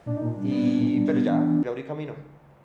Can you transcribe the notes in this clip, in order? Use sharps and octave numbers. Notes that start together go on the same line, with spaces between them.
A#2 D4
A#2 D#4
D4
G3
B3
A#2
A#2
G3
B3
E3 D4
E3